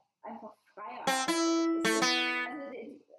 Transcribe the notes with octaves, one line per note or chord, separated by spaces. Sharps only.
C4
E4
A3
B3